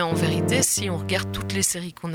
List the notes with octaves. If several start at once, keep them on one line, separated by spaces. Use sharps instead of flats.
G2 D#3 F3 A3
G2